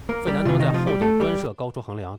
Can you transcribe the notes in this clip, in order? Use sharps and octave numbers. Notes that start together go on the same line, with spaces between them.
A#3 A#4
G3 G4
C3 D#3 F3 F4
D#3 D#4
F3 F4
G3 G4
A3 A4
G3 G4